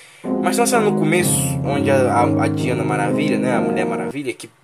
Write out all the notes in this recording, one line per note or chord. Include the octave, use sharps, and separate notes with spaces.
F3 G#3 C4 F#4
D#3 G#3 D#4 F#4
F2 C#3 F3
G#2 F#3 C#4
G#2 D#3 G#3 C#4
C3 D#3 F#3
D#3 G#3 C4
F3 A#3 D#4 F#4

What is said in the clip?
Mas cena no começo, onde a, a, a, Diana Maravilha, né, a Mulher Maravilha, que